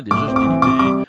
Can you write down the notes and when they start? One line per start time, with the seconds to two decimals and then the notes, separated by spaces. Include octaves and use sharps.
0.11 A2 D6
0.28 C4
0.36 D6
0.45 E3
0.62 C3 D6
0.79 G3 D6